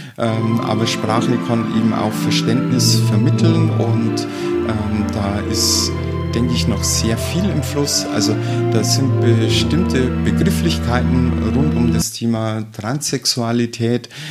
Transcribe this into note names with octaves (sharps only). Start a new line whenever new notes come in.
C3 F3 C4 E4 C6
D6
D3 F3 A3 C4 E4 E6
D6
D3 F3 A3 C4 E4
C6
E3 G3 D4 E6
F6
A#2 A3 E4 E6
E6
A2 G3 A#3 E4 D6
D3 G3 D4 F4 E6
E6
F2 D3 G3 A#3 D4 E6
F2 D3 F3 A#3 E4 D6
C6
F2 C3 E3 C6
E2 C3 E3
E5
F2 C3 G3
E5
D3 G3 D4
F5
A#2 F3 C4 F4 F5
A2 G3 C4 F4
E2 E3 A#3 E4 E6